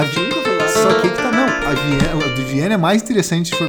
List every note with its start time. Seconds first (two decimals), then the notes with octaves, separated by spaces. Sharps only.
0.02 A#4
0.16 C5
0.31 C5
0.45 A4
0.60 F4
0.75 A3
0.89 A#3
1.04 A#3
1.18 D4
1.33 E4
1.48 F4
1.62 A#4
1.76 C5
1.91 A#4
2.20 D5
3.52 C5